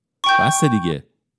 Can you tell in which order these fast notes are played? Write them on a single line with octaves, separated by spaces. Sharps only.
C#6 G5 G6